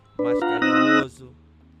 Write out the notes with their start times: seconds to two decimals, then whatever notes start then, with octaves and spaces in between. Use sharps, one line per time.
0.19 D4 B4
0.42 F4 F5 F#5 A#5
0.62 C4 D#4 D#6 E6 F#6 A#6